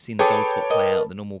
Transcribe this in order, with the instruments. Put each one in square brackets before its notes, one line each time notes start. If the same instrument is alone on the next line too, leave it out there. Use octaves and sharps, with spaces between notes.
[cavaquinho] G#4 C#6 [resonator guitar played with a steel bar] A4 B4 [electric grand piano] C#5 G5 D6
[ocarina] A#4 [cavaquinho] D#5